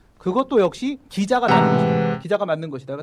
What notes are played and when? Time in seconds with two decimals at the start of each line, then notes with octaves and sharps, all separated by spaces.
1.48 A2 C3 E3 G#3 C4 G#4 F#5 A#5